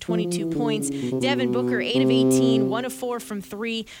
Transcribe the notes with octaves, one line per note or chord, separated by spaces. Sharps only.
F3
F3
E3
D3
C#3
B2
C3
B2
C3